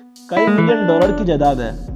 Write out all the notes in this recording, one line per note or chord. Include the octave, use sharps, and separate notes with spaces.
E4
G#3
E3
D4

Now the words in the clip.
कई मिलियन डॉलर की जायदाद है।